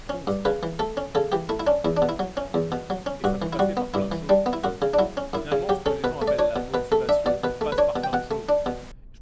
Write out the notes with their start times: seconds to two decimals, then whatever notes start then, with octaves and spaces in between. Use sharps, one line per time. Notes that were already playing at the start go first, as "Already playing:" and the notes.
0.09 C#4
0.27 G2
0.45 C#3 B4
0.63 E3
0.79 A3 A4
0.97 C#4
1.15 C#3 A4
1.32 E3 G4
1.49 A3 E4
1.60 E4
1.67 C#4 D4
1.85 E2 E4
1.97 D4
2.02 B2
2.09 E4
2.19 F#3
2.37 C#4
2.54 E2
2.72 B2
2.90 F#3
3.06 C#4
3.24 G2 F#4
3.42 E3
3.53 E4
3.59 G3 F#4
3.77 B3
3.94 G2 E4
4.12 E3
4.29 G3 D4
4.46 B3
4.53 E4
4.64 F#2 F#4
4.82 C#3
4.94 D4
4.99 F#3 E4
5.17 C#4
5.33 F#2 E4
5.52 C#3
5.69 F#3 G4
5.86 C#4 A4
6.04 B2 B4
6.22 A3
6.28 D5
6.39 D4 C#5
6.56 B2
6.74 B2 B4
6.92 A3 A4
7.09 D4 E5
7.26 B2 D5
7.44 B2 B4
7.61 A3
7.72 B4
7.78 D4 C#5
7.96 B2
8.04 G5
8.13 B2 F#5
8.31 A3
8.49 D4
8.66 B2